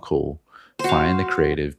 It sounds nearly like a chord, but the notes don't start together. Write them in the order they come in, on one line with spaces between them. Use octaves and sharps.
C5 F#4 F5